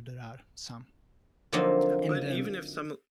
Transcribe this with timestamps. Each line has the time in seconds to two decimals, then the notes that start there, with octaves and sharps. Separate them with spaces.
1.53 D3 F3 F#3 A#3 C4 D#4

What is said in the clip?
there are some. And, but um, even if some